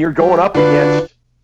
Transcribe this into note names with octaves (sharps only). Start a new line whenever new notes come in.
G3
D3 D4 F4 F#4 B4 F5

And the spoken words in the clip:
you're going up against